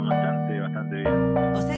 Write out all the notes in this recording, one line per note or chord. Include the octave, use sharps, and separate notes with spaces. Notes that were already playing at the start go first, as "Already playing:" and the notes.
Already playing: D#3 G3 A#3
D5 F#5
D2 C3 F#3 C4 A#4 D5
D5 F#5